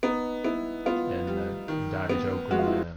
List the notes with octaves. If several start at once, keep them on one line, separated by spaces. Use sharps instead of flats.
B3 D#4
B3 E4
B3 F4
G3
D#3
B3
G#3 F#4
F4
E4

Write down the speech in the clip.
En daar is ook een,